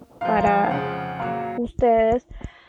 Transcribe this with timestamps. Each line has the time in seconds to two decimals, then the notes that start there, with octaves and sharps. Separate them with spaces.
0.21 G#2 F3 F5
0.64 F5
0.71 F2 C#3 F3 F#5
1.19 A#2 F#3 F5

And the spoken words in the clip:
para ustedes